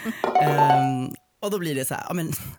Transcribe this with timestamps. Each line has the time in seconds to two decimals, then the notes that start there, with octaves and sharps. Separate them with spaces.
0.24 A#4
0.35 F#5
0.47 A#4
0.58 A5
0.70 F#5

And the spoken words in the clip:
Ehm, och då blir det så här, ja, men,